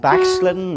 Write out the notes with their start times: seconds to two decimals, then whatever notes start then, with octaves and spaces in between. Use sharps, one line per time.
0.12 F#4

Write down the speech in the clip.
backslidden